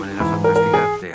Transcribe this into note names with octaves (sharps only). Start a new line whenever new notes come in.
G#2 E3 E4
A#4
A#4
G#4